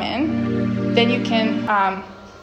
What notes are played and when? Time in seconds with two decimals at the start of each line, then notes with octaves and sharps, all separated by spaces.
0.15 A#2 G3 A#3 D4 D5
0.61 D5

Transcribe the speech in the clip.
in, then you can um,